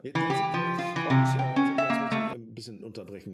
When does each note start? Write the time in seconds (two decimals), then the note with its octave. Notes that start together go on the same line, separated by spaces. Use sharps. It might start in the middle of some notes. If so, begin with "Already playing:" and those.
0.15 E3
0.30 G4
0.54 F3
0.78 F4
0.96 E3
1.10 C3
1.39 G5
1.56 C#4
1.78 E5
1.90 A#3
2.12 A3